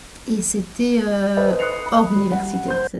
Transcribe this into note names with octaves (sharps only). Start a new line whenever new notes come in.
A4 B4 C5 D#5
D#6 F#6 C7 C#7 F7
B5
G3
F#5
C5 G6